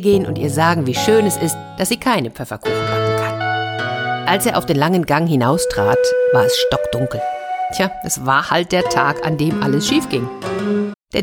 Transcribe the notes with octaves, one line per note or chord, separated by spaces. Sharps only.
G#2 E3
C#4 F#5
A2 A4 A5
A2
F#5
B2
B4
B4
D5
F#5
F4 B4
G#3
D#2 C4
G4
F#2 F#3 G4
G#3